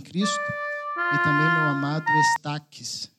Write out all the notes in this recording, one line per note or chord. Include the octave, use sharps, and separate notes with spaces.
D5
F4
A#5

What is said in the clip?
Cristo e também meu amado Estaques.